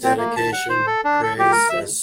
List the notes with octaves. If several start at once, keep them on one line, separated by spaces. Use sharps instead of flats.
C4
A#3
A5
F#5
C5
A4
D4
A4
G4
A#4
E5